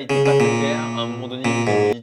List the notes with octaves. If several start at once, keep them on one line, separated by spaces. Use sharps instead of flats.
C#3
C#3
A#2
A#2
G#2